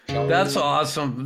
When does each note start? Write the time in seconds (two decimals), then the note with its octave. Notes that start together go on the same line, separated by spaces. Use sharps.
0.09 C#3